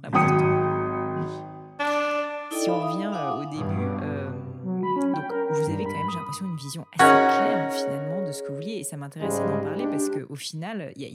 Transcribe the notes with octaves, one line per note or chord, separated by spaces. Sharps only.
G#1 F#3 G5 D#6 C#7
D4
D#4 E4 A4 D5 D#5 G5
D5 F5 B5
E5 D#6
F5 F#5 G#5 D6 D#6
G2 B2
F#3
B5
C#4
G5
A#4
A#4
G2
B5
D#6
C#4 D#4 F#4 G#4 A#4 C#5 F#5
G#2 C#3 G3 G#3
D4 G4